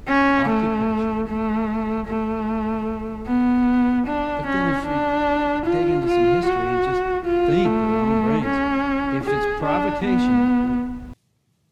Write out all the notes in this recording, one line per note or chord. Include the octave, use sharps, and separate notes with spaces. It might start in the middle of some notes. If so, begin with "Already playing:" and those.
C#4
A3
A3
A3
B3
D4
C#4
D4
F4
F4
F#4
F4
A3
C#4
G#4
D4
B3